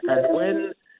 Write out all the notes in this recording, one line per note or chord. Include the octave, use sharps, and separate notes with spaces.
F4
E5
C5
E5
E4